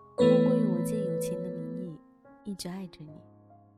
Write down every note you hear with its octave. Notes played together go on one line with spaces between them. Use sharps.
E3 A3 B3 B4 C#5